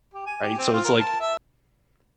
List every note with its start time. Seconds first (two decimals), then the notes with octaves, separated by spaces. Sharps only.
0.14 G4
0.26 G#5
0.42 G4
0.58 C4
0.73 F4
0.85 A#4
1.00 A5
1.20 E5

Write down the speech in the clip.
Right? So it's like